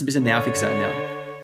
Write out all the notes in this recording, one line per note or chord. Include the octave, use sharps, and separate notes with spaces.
D3 C#5